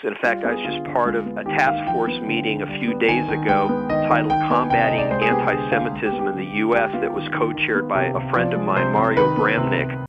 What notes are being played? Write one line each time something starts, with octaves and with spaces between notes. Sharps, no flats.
G3 F4
B3 G#4
D3 F4
D3
G#3 F4
B3
D#3 G4
D#3 F5
F3 G5
B3
D3
D3
G3
B3
D#3 G#5
D#3
G#3 G5
B3
D#3 D#5
D#3
D#3 G5
B3 G#5
C3 G5
D#5
C3
D5
G#3 C5
G#4
B3 G4
G4
D3 G#4
D3 F5
G#3
G4
B3
G4
D3
D3
G#3 G4
B3 F4
D#3
D#3
D#3
B3
C3 G4
C3
F3 D5
G#3
C3 C5
C3
D#3 B4
B3
C3
C3